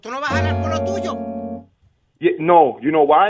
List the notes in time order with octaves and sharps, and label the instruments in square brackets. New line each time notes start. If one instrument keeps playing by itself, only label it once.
[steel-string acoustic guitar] F#2 A3 A#3 C#4